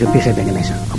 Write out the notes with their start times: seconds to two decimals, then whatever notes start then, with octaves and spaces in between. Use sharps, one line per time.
0.06 D#3 D#4 F4
0.30 F#3
0.53 F#2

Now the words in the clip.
οι οποίες έμπαινε μέσα. Ο